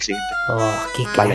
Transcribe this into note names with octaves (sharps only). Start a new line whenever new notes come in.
F#5
F5
E4
B4
G#3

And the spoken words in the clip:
siguiente. Oh, qué Vale,